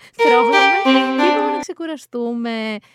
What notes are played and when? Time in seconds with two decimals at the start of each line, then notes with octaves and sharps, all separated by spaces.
0.19 A#4
0.53 G4
0.85 C4
1.18 D4